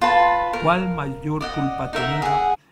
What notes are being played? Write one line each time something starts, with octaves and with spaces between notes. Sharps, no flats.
F4 B4 A5
A#4
D5 D#5 F#5
D#4 A#4 E5 F#5
G#4 F#5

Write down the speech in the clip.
¿Cuál mayor culpa ha tenido